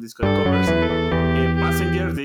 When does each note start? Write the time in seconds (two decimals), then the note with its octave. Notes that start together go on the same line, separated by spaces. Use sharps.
0.23 G2 G3 A4
0.45 F#2 F#3
0.53 B4
0.67 E2 E3
0.82 A4
0.90 E2 E3
1.11 E2 E3 G4
1.56 G4